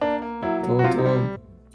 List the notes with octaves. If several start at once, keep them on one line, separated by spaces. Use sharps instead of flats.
A#3 D4
A#3
F#3 E4
F#3
F#4
C3 F4
D#4
G3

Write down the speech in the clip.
Tô, tô,